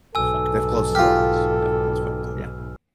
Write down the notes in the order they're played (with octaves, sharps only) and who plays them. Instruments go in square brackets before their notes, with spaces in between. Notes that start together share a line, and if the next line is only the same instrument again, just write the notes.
[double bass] B1 G#2 [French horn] A4 [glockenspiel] G#5 E6
[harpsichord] F4 G4 [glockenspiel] F6